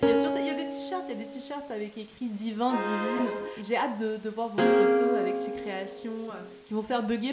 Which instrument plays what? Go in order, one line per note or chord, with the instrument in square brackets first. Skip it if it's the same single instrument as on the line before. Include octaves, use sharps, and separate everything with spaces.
[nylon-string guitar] C#4 [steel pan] A#4
[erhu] D#4 [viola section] F4 G#4 C5
[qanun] A#3 C4 C#4 G#4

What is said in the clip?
Il y a, surtout, il y a des t-shirts, il y a des t-shirts avec écrit divin, divine. J'ai hâte de, de, voir vos photos avec ces créations euh, qui vont faire bugger